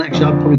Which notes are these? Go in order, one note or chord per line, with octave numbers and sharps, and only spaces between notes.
F2 D3 F3 C4